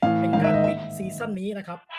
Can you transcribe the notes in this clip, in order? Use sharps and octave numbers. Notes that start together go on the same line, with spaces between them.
A2 E3 F5
G#2 D#3 F5
E5
D#5
E5